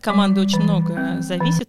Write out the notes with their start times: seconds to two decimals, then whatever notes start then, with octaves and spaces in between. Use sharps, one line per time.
0.10 G3
0.53 E3
0.97 C4
1.41 E3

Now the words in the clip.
команды очень много зависит,